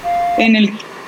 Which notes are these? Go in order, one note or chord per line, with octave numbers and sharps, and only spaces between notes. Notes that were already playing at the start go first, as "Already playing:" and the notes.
F5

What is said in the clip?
en el